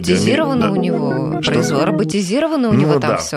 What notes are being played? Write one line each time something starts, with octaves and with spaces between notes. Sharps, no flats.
G#3 B3
D#3 A#3 A#4
G#3 G#4
G#3 B3 F#4
F4 F5
D#3 F#4 F#5
F4 F5
G#3 B3
F5
F#5
F4 F5
D#3 D#4 D#5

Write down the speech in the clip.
роботизировано да. у него производство? Роботизировано у ну, него там да, все?